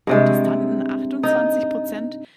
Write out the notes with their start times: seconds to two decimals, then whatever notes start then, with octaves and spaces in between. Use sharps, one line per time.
0.07 G2 C3 G#3
1.23 D#4